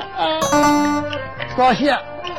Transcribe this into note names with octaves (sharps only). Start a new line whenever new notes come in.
C#5
D4
D4